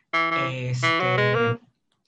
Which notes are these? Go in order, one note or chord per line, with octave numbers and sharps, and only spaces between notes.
E3
E3
E3
F#3
G#3
A#3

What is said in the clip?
Este,